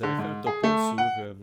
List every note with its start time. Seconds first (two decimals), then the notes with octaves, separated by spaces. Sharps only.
0.03 D3
0.18 G#2
0.47 G#4
0.63 A3
0.98 F#5